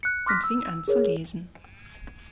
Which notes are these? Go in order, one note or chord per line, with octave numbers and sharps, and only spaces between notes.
F#6 C#7
C6 D6 F6 F#6 A#6 B6
E6
G#4 A#4 C#5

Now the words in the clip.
und fing an zu lesen.